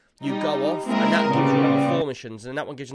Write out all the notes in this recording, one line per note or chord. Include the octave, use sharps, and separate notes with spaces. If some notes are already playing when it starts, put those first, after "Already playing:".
G3 D#4
G#3 A#3 C4 E4 G#4 A#4
A#2 C#3 G3 B3 C4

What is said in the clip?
you go off, and that gives you another four missions, and that one gives you